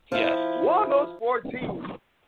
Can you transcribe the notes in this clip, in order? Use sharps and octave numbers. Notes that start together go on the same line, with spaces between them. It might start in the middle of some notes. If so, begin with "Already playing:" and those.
F3 E4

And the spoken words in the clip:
Yes. One of those four teams,